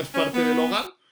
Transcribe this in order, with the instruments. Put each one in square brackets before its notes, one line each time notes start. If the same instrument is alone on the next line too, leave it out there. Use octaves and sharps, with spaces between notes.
[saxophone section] C#4
B3